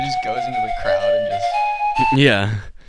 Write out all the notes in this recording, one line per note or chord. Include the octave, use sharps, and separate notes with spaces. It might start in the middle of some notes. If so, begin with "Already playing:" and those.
Already playing: F#5
F5
F#5
F5
D5
D5
F5
F5
G#5
A5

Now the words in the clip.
he just goes into the crowd and just Yeah.